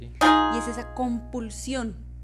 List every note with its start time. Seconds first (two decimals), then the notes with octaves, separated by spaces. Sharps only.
0.21 D#4 F4 G#4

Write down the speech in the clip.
Y es esa compulsión